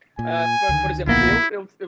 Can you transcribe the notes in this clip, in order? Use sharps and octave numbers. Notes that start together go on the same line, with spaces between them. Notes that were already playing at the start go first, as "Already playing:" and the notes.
A#2 G#5
C#2 D3 D#3
A#1 A#3 B3 E4